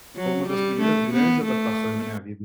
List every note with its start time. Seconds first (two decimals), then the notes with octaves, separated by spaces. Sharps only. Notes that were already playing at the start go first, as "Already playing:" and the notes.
0.16 F#3
0.47 G3
0.80 A3
1.12 B3
1.45 A3